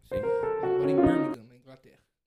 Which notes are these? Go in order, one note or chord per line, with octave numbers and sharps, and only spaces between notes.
C5
A#4
A4
F#4
C#4
F4
D#4